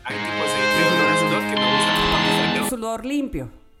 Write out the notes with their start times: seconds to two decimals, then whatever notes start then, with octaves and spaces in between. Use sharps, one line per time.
0.10 G#3 D#4 C5
1.57 E2 A5 C6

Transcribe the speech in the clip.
Hay tipos de, de olor a sudor que me gustan. Porque es un Pero- sudor limpio.